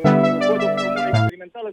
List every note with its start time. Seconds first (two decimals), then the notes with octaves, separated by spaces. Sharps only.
0.04 D3 G3 B3 E5
0.23 E5
0.41 D5
0.59 E5
0.77 E5
0.96 F5
1.13 A2 F5